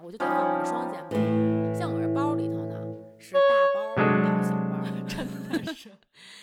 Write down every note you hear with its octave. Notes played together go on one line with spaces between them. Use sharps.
F3 G3 C#4 D#4
A2 E3
C#5
C3 F#3 G#3 D4 A4